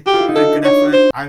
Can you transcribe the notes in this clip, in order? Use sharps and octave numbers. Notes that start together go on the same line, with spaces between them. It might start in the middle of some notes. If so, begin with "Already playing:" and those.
F#4 G4
F4
E4
D#4
D4 A4
C#5
C5